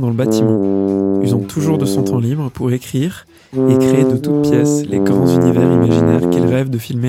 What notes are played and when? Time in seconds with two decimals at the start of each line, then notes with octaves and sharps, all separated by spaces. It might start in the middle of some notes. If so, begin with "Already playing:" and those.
0.24 A2
0.57 G2
1.57 G2
3.56 C3
4.22 D3
4.88 G2
5.21 F2
5.54 F2
5.87 E2
6.21 F2